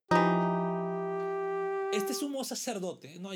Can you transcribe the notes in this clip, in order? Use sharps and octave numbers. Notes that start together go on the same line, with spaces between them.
E3 F3 D#4 G4